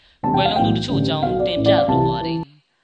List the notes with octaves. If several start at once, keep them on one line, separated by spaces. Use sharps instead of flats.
E1 E2 C3 A5
G5
F5
B1 A2 E3 G5
A1 G2 D3
B1 B2 F5
D5
A1 A2 E3
D5
F5
C2 C3 E3 A5
E3